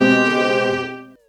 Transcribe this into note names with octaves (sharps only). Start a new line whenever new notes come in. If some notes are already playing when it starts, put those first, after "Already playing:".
Already playing: B2 G#3 C4 G4